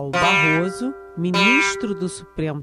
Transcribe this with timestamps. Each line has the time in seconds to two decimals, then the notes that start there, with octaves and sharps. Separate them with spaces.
0.13 F3
0.22 G3
1.34 G3